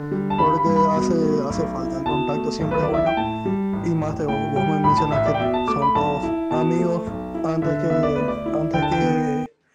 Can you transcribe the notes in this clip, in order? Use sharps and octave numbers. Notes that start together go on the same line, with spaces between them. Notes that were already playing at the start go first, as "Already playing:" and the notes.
Already playing: D3
G3
A5
G2 B5
B5
G2
B5
B2
A3
B1
E4
B2 A5
A3
B1
B4
D5
E4 E5
G5
A2 A5
G3
A1
A1
A2 G5
G3 G5
A1 B5
A5
A1 E5
D5
G5
B2 E5
A5
A3 D6
B5
B1 A5
E4
B2 A5
A3
B1
E4
D3 E5
B3 E5
D5
D2 B4
D5
E4
D3 G5
A5
G5
B3